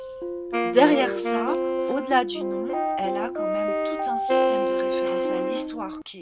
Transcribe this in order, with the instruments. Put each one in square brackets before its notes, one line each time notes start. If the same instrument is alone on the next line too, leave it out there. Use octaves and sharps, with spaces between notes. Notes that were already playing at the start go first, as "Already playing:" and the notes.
Already playing: [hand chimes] C5
F4
[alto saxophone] A#3 [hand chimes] F4
[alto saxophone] F3
[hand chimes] A#4
[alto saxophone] A#3
G3
[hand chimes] F4
[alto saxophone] A#3
[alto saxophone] C4 [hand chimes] F4
[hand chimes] C5
F4
[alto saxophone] D#4
[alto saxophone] C4 [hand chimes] F4
[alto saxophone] C4
[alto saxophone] D#4 [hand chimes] G5
[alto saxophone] C4 [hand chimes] F4
[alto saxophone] D#4 [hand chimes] D#5
[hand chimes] G4
G5
[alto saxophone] C4 [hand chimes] F4
[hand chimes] F4
F4
D#4
D#4